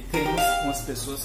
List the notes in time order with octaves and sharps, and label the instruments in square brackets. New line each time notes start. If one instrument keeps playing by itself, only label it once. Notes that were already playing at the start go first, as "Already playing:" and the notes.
[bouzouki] A#4
G4
F5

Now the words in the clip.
tem uns, umas pessoas